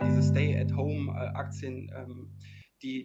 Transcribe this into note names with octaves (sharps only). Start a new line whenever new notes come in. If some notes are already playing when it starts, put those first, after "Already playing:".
G2 D3 G#3 B3